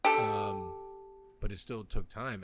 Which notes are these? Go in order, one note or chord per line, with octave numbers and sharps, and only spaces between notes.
G4 A4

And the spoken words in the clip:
um but it still took time.